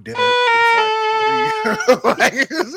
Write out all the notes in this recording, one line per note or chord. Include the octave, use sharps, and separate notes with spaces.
B4
A#4
A4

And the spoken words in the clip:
did it. It's like, what are you like?